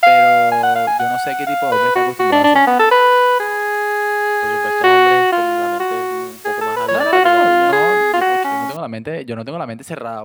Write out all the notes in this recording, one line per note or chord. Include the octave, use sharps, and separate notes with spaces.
F5
G#5
F#5
F5
G#5
F#5
F5
B4
F#4
F#4
D4
D4
C#4
B3
A4
B4
G#4
F#4
F4
F#4
G#4
A4
B4
C#5
D5
F#4
F4
G#4
F4
F#4
C#4